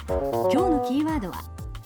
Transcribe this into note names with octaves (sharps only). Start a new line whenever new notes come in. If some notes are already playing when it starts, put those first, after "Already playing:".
F#2
C#3
A#2
F#3
B3